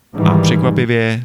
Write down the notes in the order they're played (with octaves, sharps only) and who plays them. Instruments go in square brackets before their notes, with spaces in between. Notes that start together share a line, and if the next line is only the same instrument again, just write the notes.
[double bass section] G#2 D#3 E3 G3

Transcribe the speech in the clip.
A překvapivě